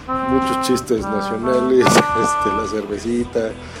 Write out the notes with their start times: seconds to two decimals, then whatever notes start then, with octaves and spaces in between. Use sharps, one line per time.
0.08 C4
1.01 G3
1.42 A3
1.81 D4